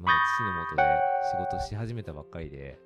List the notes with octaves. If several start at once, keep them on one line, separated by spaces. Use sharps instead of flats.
B5 C#6 D#6 G6 A6 A#6
C#5 F#5 G5